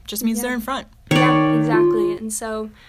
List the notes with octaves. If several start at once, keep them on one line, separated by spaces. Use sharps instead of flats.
D#3 C#5 D5
F4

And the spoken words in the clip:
just means yeah. they're in front. Yeah, exactly. And so